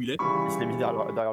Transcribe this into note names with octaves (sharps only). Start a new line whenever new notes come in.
C#3 E3 G3 B5 C#6